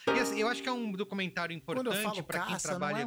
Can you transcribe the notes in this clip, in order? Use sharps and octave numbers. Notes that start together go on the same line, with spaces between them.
C#4 G4 A#4 C5 D#5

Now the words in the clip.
E assim, eu acho que é um documentário importante para quem trabalha.